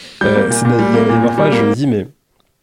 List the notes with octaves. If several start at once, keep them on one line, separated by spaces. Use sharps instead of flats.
G3 G6
A#3
A#2
A#2
G3
A#3
A#2
A#2
G3
A#3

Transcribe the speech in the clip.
c'est il y, y, a parfois je me dis mais